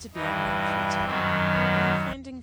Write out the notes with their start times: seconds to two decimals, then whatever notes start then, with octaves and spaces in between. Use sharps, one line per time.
0.14 G2 E3 D#4
0.60 D#4
1.04 F#2 D#3 F#3 C4
1.51 B3